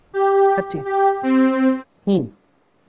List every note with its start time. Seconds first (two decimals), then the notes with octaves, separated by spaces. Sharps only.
0.14 G4
0.85 G4
1.23 C4